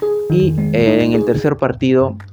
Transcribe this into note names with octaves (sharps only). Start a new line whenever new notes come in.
G#4
D#3
G#3
D#4
G#4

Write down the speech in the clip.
Y eh, en el tercer partido